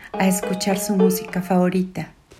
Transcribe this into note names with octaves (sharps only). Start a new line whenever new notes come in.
G#3
G#3 B4
G#3 G#4
F3 A4
F3